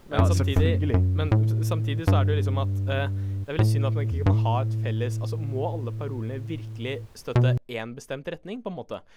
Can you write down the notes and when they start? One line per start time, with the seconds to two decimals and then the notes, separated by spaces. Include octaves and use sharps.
0.19 F#2
0.56 F#2
0.94 F#2
1.32 A2
2.07 G2
3.59 A2
4.11 E2
4.18 F#2
4.26 G2
4.33 A2
7.36 B2